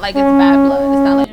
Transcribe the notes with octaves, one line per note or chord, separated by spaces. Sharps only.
C#4
C#4